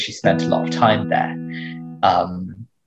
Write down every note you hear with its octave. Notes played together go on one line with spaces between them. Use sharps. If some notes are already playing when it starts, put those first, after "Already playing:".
E3 B3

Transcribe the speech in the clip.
um, she spent a lot of time there. Um,